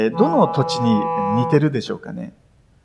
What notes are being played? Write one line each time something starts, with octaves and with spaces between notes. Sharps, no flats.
E3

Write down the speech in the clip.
どの土地に似てるでしょうかね？